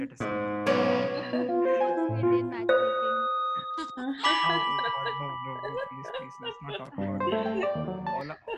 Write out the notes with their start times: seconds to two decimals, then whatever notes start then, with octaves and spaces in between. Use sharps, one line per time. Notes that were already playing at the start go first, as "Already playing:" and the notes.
0.20 G#2
0.67 B1 B3 C#4 D5
1.33 B3
1.49 F4
1.65 C5
1.81 G#5
1.97 E4
2.09 A2
2.23 F4
2.69 C5 D#6
4.23 G#5 B5 D6 B6 F#7
6.98 G2
7.20 C5
7.32 A3
7.46 G5
7.63 D5
7.75 D#2
7.88 F#3
8.07 A5